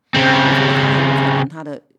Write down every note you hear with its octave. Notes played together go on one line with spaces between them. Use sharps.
C#3 C4